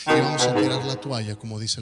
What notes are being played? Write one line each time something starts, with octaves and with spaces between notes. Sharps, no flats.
B2 D#3
B2
G#2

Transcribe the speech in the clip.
y vamos a tirar la toalla, como dice